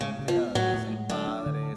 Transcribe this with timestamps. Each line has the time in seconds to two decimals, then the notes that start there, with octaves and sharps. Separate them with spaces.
0.01 C#3 G#3
0.19 C#3
0.28 F3
0.37 B3
0.55 A2 F#3
0.73 A2
0.92 G#3
1.09 D3 F#3
1.27 D4
1.46 D3